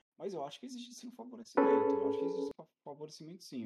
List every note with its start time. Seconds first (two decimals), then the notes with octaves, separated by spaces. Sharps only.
1.57 C#4 G#4 A4 B4